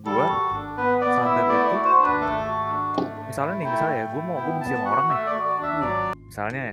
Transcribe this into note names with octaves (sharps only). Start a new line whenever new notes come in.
G3 A4
F#4
D4
B3 B4
B3 D5
E4 E5
A3 D5
D5
F#4
C5
D4
B4
A3 A4
F#4
D4
A3
A3
E4
A3 G5
A3
E4
B3 G5
B3 A5
F#4 F#5
A3 E5
D5
F#4
D5
D4
E5
F#3 D5